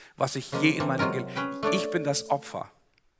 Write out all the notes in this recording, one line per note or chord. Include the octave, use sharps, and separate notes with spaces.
C#3 F3 G#3 A#3
E3 A#3 C4 A5
C3 F#3 G#3 F4 A#4
C#4 G#4 B4 G5
A3 D4 C#5 D5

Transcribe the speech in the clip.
was ich je in meinem Geld. Ich bin das Opfer.